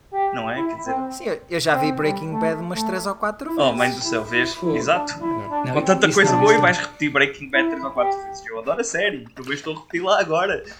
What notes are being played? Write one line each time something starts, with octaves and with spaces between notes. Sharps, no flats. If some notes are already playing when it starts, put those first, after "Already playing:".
G4
E4
C4
C4
G3
A3
A3
E4
G4
E4
E4
E4
D4
E4
D4
C4
D4
E4
G4